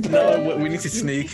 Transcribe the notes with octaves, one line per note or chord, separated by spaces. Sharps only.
D4
C#5
D#4
G4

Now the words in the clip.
No, we we need to sneak